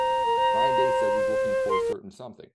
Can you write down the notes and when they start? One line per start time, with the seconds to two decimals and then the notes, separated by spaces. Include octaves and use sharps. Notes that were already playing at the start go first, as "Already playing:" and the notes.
Already playing: C5 A#5
0.26 A#4
0.37 C5
1.70 A#4 C6